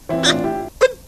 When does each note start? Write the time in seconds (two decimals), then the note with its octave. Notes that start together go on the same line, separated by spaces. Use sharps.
0.09 E3 C4 E4
0.26 D4 F4
0.32 A2
0.44 E4 G4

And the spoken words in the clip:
Ha, Und